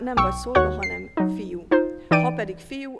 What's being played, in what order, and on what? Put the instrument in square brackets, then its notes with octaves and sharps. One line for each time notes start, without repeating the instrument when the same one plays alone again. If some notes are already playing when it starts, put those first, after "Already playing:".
[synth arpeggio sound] B1 G5 C#6 E6
D#2 F#4 C#5 F#5 C#6 F#6
C7
F#3 D#4
D#4 F4 C5
E3 D#4 D5 G5 D7 D#7